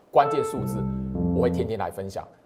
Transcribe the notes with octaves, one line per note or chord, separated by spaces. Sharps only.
A4
C2
F2